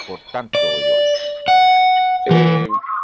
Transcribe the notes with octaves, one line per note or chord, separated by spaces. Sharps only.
D5
F#5
E3